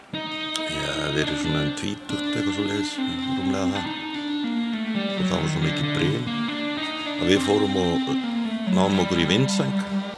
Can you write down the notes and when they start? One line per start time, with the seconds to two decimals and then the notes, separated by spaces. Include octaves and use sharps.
0.14 D#4
1.23 D4
1.45 D4
2.10 D4
2.98 C4
3.75 D4
3.86 D#4
4.15 D4
4.44 A#3
4.73 A3
4.95 G3
5.17 F#3
5.38 D#3
5.61 D3
5.83 D3
6.27 A#3
6.48 D4
6.77 D#4
7.06 D4
7.36 C4
8.24 A#3
8.45 A3
8.67 F#3
8.90 G3